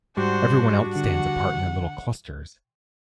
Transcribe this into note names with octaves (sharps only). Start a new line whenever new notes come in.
G#2 G3 D4 F#4 C5
D3 F#5